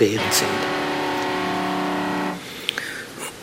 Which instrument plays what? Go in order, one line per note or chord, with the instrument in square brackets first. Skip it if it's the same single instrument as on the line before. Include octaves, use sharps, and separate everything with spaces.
[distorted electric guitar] F#3 D4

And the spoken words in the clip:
ehrend sind.